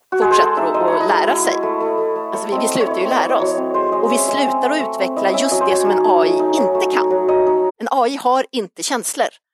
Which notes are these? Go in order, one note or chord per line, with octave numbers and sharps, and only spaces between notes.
F#4
G#3 G#4
C5
G#3 A4
D#4 E5
D#4 D#5
E4 C#5
D#5
G#3
E4
E4
A3
A3
A3
A3
A3 C#5
C4
D#5
A3
C#5
E4 D#5
C4 C#5
D#5
E4 C#5
D#5
F#3 C#5
C4
G#3 C5
G#3 D#5
C#4 E5
G#3 C#5
C4
A3
A3
C4
E4 D#5
C#4 E5
F#3 D#5
C5
C#4 C#5
D#4
D#4
A3
D#4
F#3
A3
D#4
F#3
D#4 D#5
D#4